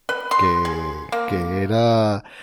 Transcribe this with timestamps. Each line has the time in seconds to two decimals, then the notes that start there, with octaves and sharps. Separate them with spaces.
0.09 B4
0.31 C6
0.65 G#4
1.12 A#3